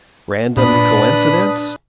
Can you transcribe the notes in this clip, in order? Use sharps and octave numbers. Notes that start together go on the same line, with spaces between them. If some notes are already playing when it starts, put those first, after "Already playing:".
A#2 D4 B4 B5 D#6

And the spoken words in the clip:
Random coincidence?